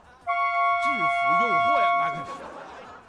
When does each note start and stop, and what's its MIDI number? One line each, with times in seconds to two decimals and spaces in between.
0.27 2.35 77
0.27 2.35 85